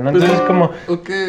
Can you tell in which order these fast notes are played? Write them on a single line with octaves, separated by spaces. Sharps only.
D4 F#4 C5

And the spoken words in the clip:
¿no? Pero- Entonces como, Ok,